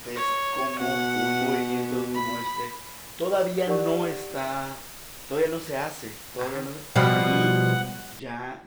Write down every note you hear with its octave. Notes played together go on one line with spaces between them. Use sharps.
C#5
B2 F#5
B5
D#4 G4 A#4 D5 F#5 C#6
B2 F3 G3 F#5